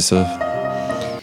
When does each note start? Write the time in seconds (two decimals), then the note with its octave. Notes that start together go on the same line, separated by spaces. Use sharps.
0.15 F2 F5
0.41 D#5
0.53 C3 G3
0.65 D#5
0.89 A#2 D#5